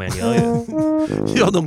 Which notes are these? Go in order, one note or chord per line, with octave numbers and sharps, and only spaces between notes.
A#3
D#4
G#1